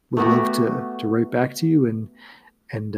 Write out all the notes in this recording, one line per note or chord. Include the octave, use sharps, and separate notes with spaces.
A3 B3 F#4 G4